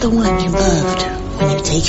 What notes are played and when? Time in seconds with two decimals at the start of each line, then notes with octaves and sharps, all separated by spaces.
0.25 F#3
0.54 G3
0.82 F#3
1.40 G3